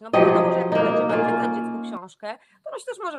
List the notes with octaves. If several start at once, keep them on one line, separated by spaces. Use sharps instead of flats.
F3 F#3 G4 D#5
A#3 D#4
A#3 C#4 F4